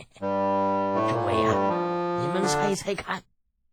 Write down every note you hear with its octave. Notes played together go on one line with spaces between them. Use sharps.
G2 G3
A2 A3
A#2 A#3
A2 A3
G2 G3
F3
D3 D4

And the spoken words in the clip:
诸位呀，你们猜猜看，